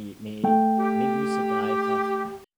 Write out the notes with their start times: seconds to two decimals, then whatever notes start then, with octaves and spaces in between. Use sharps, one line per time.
0.44 A3 G5
0.79 G4